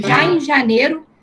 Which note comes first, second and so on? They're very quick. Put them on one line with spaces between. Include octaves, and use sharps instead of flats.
G3 D3 D#3 A#2